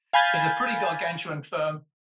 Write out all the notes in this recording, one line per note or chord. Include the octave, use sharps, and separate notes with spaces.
F5 G#5 B5 G6 A6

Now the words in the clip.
is a pretty gargantuan firm,